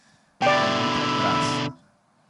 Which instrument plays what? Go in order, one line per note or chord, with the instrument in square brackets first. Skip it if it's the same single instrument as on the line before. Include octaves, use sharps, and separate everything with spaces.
[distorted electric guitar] B2 D3 [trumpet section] E4 [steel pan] D5 G5